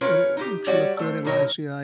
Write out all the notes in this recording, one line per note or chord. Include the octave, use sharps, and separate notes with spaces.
C#4 F4 A#4 B4 C#5
D#4 E4 G4
G3 F#4 C#5 D5 F#5
A3 C5
B2 D3 F#3 D#4 A#4 C#5